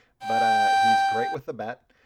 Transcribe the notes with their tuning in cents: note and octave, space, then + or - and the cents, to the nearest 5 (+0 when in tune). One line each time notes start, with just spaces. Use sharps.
G5 +0